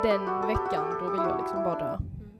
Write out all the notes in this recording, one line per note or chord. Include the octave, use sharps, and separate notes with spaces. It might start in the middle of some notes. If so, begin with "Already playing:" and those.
Already playing: A4 B4 D5 E5
G4
F#4
A4
G4
F#4
G4
A4
G4
E4
F#4
G4
E4
D4